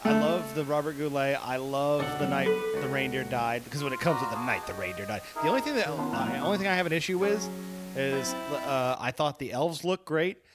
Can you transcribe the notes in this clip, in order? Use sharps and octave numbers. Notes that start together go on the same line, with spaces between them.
A3
D2 D4 A4 F#5
B1 G3
A4 B4
C#2 F#4
F4
F4 F#4 B4 D5 F5 A#5
F#4 G#4 A5
D#5 G5
D#4 E4 G#4 A#4
D#3
B3 C#4 F4 A5 C6
F2 A2 F5 A#5 F#6 F7
B2 F#4
C#6
F#3 C#4 G#4 C#5
C4 E4 G5 A6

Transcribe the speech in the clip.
I love the Robert Goulet. I love the night the reindeer died because when it comes to the night the reindeer died, the only thing that uh, only thing I have an issue with is uh, I thought the elves look great.